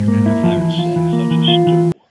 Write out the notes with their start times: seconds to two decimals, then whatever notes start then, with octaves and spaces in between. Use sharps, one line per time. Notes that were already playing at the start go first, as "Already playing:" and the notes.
Already playing: G#2
0.08 A#3
0.26 E4
0.43 F3
0.60 E3
0.79 F4
0.96 E3
1.13 A#3
1.31 E3
1.48 F4
1.67 E3